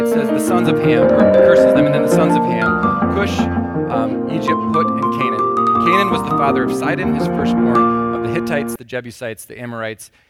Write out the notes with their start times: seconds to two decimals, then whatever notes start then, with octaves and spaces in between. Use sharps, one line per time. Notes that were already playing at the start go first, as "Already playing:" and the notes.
Already playing: A#3 D5
0.11 A3
0.29 D#4
0.47 A#2
0.65 D#3
0.84 D#3
0.97 F1 C5
1.09 D5
1.20 G2 D#5
1.34 C5
1.38 G3 D5
1.56 C4 D#5
1.75 D3
1.93 A#3
2.11 F3
2.29 A#3 A5
2.48 F3
2.62 F6
2.66 D2 D#6
2.83 G1 D6
3.02 F2
3.20 F2
3.39 F2
3.57 F2
3.74 D#3
3.93 C4
4.11 A#2
4.29 A3
4.47 A2 C6
4.66 A2
4.74 D6
4.84 C4
5.02 A#2 C6
5.20 G3 D6
5.38 G3 D6
5.56 A#2 D#6
5.67 D#6
5.75 A#1 D6
5.86 D6
5.93 A#2 C6
6.11 C2 A#5
6.30 D#3 D#6
6.38 D6
6.47 C3
6.66 G3
6.84 D3
7.03 D#2
7.20 F3
7.39 A#1
7.57 A#2
7.74 A#2 D6